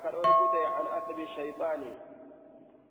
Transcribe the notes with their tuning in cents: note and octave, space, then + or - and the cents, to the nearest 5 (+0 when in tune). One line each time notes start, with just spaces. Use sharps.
E5 +0 C#6 -35